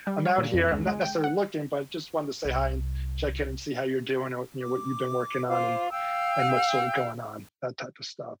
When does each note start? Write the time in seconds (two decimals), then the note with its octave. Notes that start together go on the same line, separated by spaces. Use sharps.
0.07 G3
0.25 C#5
0.38 A#2
0.54 F2
0.71 C#2
0.87 G#3
1.01 G5
1.24 F#5
2.45 C2
4.61 D6
5.48 F4 C5 D6
5.91 F5 G5 E6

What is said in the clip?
i'm out here. I'm not necessarily looking but just wanted to say hi and check in and see how you're doing or you know what you've been working on and and what's sort of going on that type of stuff.